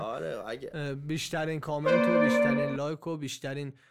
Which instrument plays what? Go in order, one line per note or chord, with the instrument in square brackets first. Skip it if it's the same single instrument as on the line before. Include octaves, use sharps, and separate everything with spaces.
[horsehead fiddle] A#3 D5 [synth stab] B4 C5